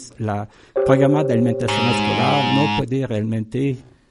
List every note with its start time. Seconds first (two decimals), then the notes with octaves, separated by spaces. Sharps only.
0.76 G4 C5 C#5
1.68 G#2